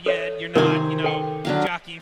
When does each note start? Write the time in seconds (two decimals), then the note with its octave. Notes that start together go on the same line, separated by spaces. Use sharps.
0.06 A4 C#5 E5
0.55 C3 D#3 A#4 C5 E5 G#5
1.04 A4 G5
1.45 D3 F#3 F5